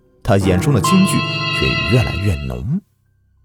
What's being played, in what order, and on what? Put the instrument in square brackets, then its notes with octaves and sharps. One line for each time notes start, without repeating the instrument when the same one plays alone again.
[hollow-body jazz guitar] C#2 A2 D#3
[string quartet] E5 F6 [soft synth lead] C6